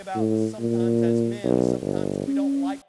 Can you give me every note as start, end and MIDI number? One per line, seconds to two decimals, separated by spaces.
0.15 0.46 45
0.60 1.33 46
1.44 1.73 35
1.81 2.23 31
2.28 2.72 61